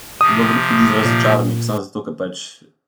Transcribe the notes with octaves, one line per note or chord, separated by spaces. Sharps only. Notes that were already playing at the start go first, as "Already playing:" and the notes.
C3 F3 D#6
A#2